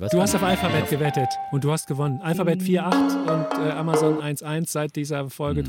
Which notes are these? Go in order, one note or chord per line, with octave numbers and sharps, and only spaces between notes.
D#5
G3 A3 C#4 D4
B2 F5
F#3 A3 A#3 D5
G5
F#3
C#4
D#5
C#4
D#3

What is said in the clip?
du hast nicht, auf Alphabet auf gewettet und du hast gewonnen. Alphabet 4,8 und äh, Amazon 1,1 seit dieser Folge, mhm.